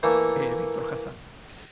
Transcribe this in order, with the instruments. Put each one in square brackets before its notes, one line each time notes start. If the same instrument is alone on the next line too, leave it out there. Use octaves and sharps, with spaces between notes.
[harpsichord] E3 A3 A#3 D4 A4